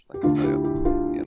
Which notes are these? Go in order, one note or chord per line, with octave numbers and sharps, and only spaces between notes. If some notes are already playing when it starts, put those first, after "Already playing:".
G4
D2 D3 D4 F4
E4 G4
E4 G4
D4 F4